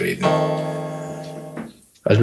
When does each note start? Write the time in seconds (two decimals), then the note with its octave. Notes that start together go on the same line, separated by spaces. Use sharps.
0.23 F2 D#3 A3